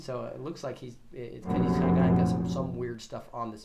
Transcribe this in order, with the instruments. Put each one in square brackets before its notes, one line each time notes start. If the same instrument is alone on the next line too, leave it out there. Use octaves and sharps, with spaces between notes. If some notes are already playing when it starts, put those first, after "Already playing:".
[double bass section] F1 A#1 F#2